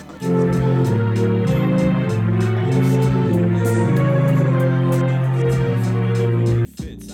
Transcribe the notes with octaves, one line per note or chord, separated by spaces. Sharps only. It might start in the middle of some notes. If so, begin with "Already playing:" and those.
C3 F3 A4
A2 F#3 A#4
C3 D#3 F#3 C5
A2 F3 A4
F#4
C3 F#3 A4
A2 F3 A4
A#4
C3 D#3 F#3 C#5
C3 F3 C5
C3 F3 C5
A#4
A#2 F#3 A#4
A#4
A#2 F3 A#4